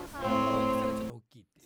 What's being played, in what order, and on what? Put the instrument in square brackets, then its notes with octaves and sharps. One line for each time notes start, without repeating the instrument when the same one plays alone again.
[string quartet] A2 C4 C#5